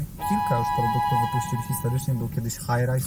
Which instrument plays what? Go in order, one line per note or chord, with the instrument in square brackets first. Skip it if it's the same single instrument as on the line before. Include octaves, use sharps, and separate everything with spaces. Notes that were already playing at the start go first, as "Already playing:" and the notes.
[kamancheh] G#5 B5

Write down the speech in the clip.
kilka już produktów wypuścili historycznie, był kiedyś Highrise.